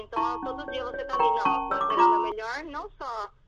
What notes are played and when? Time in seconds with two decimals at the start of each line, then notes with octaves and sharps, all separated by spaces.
0.16 E4 A5 C#6
0.43 C#4
0.68 C#5
0.94 C#5
1.13 C#6
1.19 A#4 G5 A#5
1.45 C#4 A5 C#6
1.71 C#5 E6
1.81 D6
1.90 C#6
1.97 F4 A#5 D6